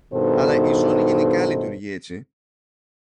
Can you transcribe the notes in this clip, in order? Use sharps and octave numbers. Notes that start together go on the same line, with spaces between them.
G2 B2 D#3 D#4 A4 C5